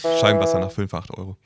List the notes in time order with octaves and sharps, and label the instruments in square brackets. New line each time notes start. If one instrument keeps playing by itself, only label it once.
[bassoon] E3